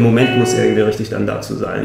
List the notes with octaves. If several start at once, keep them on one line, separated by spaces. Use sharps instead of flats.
F#4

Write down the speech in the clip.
Moment muss irgendwie richtig dann dazu sein.